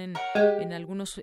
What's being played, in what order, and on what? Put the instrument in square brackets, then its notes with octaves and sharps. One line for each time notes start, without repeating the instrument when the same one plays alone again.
[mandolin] A#4 C#5 F#5
[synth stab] G#3 [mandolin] G4